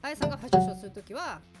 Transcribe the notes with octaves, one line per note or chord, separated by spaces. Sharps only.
D4
F#3